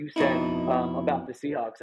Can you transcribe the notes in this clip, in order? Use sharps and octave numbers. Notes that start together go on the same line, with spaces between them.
F2 B2 D#4 E4